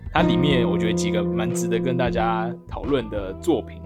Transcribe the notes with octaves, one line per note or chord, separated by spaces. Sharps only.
F3 D#4